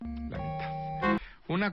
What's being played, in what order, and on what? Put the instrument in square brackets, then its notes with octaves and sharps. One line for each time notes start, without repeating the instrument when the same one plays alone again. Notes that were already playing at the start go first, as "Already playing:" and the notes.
[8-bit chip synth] C#2 A#3
[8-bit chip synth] B1 D#3 G5 [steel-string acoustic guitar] C#5
[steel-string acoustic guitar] F3 G#3 E4 [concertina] F#4 C5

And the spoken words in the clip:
la mitad. Una